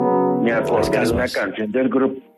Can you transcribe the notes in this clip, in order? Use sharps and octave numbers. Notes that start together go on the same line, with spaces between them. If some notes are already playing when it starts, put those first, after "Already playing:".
Already playing: C#3 F#3 B3
E2 D3 F#3 B3 E4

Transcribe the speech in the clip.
me acordé de una canción del grupo,